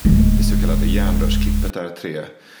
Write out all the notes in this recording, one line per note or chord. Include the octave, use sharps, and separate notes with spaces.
D1 G#3